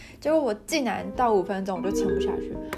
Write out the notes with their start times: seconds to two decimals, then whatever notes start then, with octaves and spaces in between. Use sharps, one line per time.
1.76 B3
1.84 D#4
1.92 A#4
2.01 G4
2.09 G#4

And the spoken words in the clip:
结果我竟然到五分钟我就撑不下去，